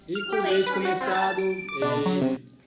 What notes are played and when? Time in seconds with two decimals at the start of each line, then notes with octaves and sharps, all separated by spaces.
0.15 F6
0.32 G4
0.50 F#6
0.67 B4
0.85 F#4
1.01 C4
1.15 A5
1.39 D7
1.69 D6
1.82 D4
2.06 F#3
2.21 C3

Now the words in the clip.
E com, Com leite leite condensado, e, Maldito.